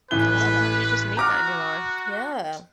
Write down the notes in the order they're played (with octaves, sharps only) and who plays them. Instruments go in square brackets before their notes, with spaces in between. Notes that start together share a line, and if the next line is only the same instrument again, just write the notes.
[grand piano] A1 E3 G7 [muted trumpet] B4
[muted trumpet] F#4 [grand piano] A#5 D6 F6